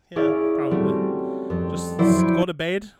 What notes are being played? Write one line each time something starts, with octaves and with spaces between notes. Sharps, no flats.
C#4 E4 G#4 D5 F5
G3 A3 C4 C#4 F#4
F2
F3 F#3 E4 C5 D5
B5 G6 G#6 C#7 D7